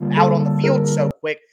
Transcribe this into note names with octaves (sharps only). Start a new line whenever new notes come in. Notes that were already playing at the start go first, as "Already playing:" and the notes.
Already playing: D3 G3 A#3 F4
A4
A#4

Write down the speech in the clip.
out on the field so quick.